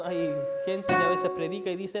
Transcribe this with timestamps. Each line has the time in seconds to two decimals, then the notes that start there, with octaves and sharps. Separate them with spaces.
0.04 C#5
0.89 F#4